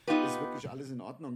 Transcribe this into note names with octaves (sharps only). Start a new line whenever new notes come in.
B3 D#4 F4 G4 B4